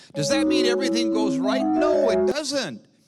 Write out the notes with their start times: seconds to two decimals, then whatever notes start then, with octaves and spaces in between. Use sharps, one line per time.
0.15 G#3 C#5
0.30 D#4
0.46 F#4
0.64 G#3
0.79 E4
0.96 E4
1.12 C4
1.28 C4
1.44 G#3 E5
1.60 D#4 F#5
1.76 F#4 E5
1.85 D#5
1.92 G#3 C#5
2.01 E5
2.08 G#3 F#4